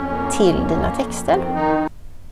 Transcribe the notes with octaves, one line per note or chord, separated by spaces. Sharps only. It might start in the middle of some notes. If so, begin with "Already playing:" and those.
Already playing: F2 C#4
A#3
F2
A#3
F2
F2
D#3 C4
D#3 D#4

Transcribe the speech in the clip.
till dina texter.